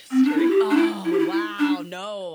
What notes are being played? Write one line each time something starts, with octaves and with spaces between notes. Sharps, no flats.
C4
D4
E4
G4
D4
E4
E4
G4
E4
E4
D4